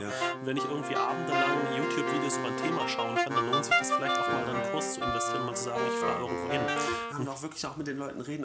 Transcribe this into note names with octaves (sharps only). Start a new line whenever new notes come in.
C3
F4
C3
A#3 G4
F4
G4
C3
C3 F4
A#3
F4
C3 G4
C3
A#3
F4
G4
C4 A#4
A#4
F4
F4
A#2
D5
G3 D5
F5
C4
D5
F4
D5
A#2
G3
C4
F4 D5
A#2
G3
A#3
F2
F2
D3
G4
A#3
F4